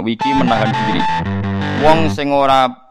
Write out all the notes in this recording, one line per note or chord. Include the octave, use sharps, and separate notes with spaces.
A3 A5
F3
G5
C3
G5
A3 A5
E2
A5
E2
G2
G2
D3
A3
G2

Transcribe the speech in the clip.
Wiki menahan diri. Wong sing ora